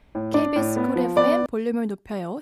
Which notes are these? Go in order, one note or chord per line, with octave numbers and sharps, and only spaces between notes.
A2
D4 D5
A2
B3
F3
B3 D5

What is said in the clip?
KBS 쿨 FM 볼륨을 높여요.